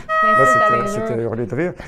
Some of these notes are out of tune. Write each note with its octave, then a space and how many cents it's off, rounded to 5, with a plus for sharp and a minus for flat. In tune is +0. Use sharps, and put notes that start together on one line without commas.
D#5 +35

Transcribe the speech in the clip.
Là, c'était hurler de rire.